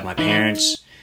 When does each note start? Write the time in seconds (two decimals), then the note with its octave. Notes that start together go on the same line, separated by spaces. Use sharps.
0.18 E3 D#4
0.29 E3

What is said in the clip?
my parents,